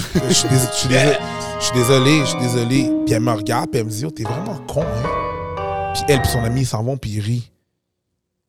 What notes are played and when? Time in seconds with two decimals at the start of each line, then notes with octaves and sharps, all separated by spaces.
0.15 G#4 D#5 F5 B5 C6 D6
1.19 E2 A#2 D#5 A#5 C6
1.75 C4 D6
2.19 E3 D4 D#4 B4 F#5
2.76 D#4
4.25 B2 G#3 C#4 A4
4.80 C2 A#2 G3 A3 A#3 D5
5.04 F#1 E2 D#4 B4 C#6 C#7
5.57 G4 D5
6.12 C#2 F#3 D#4 A#6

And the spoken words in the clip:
suis désolé, je suis désolé. Puis elle me regarde, puis elle me dit, oh, t'es vraiment con, hein? Puis elle, puis son ami, ils s'en vont, puis ils rient.